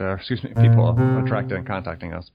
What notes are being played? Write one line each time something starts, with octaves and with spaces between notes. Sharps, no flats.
A#2
C3